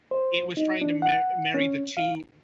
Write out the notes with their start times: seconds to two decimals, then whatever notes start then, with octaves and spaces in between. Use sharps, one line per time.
0.11 C5
0.57 D#4
0.81 D4
1.02 F#5
1.54 C#4
1.97 F5